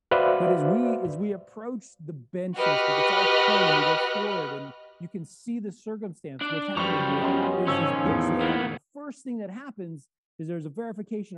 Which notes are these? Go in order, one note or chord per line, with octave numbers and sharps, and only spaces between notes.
F#4 B4 C5 D5 E5 F5
F#4 G4 B4 D#5 F6 F#6
D4 D5
F#2 F3 G3 B4 C#6 F7
B3 C#4 G4 D#5 C6
G#1 D#3 F3 C#4 C#5 E6
A1 E2 A2
A#3 B3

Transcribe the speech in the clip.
But as we as we approach the bench, so to speak, it's our turn and we go forward and you can see the circumstance, what's happening here. There's these books laid out, and the first thing that happens is there's a verification.